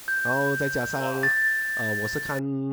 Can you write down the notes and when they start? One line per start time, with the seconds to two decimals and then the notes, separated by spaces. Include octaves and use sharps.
0.08 G6
1.23 A6